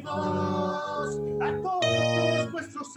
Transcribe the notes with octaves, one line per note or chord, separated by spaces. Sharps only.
G2 F#3
D2 G#4
A#2 D#5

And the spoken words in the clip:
voz a todos vuestros